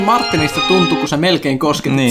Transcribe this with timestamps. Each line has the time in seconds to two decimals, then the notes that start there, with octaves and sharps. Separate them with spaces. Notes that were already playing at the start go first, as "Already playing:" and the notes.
Already playing: A#3 G#4
0.18 F6
0.54 C4 G#4 D#6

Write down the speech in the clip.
Martinista tuntui, kun se melkein kosketti Niin.